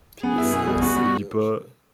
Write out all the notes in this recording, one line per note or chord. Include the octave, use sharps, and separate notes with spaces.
B3 G#4
E4
B2
G3
B3 F#4
G3